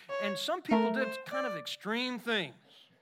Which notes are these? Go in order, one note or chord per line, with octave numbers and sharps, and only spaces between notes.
C#5
A3 A#4
C5
D5